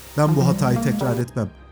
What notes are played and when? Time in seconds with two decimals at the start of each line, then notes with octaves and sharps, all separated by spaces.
0.28 F3
0.40 F3
0.53 G3
0.65 G#3
0.76 A#3
0.88 G#3
1.01 G3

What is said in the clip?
Ben bu hatayı tekrar etmem.